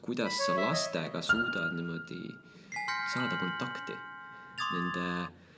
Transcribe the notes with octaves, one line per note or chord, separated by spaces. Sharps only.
B5
C#5
E5
D#5
F6
G#5 B6 C7
C6 F6 G6 A#6 C#7
F6 F#7
C6 D6 D#6 G#6 A6 F7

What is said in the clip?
kuidas sa lastega suudad niimoodi saada kontakti nende,